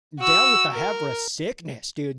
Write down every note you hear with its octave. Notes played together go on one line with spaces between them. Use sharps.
F#4 E6
A#4